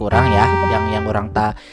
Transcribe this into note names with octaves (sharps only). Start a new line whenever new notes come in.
F2 G4 A#5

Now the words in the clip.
orang ya yang yang orang ta